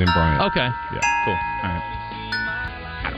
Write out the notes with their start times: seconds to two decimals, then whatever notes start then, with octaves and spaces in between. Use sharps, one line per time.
0.07 A#5 E6 F6 G6 A6
1.02 G#5 A#5 G#6 C7 D#7 E7
2.32 F#6 A6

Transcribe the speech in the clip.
and Bryant. Okay. Yeah. Cool. All right.